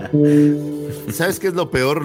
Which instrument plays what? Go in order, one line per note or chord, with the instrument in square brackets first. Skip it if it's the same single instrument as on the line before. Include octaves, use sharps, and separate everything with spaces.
[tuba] D3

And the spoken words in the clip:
¿Sabes qué es lo peor?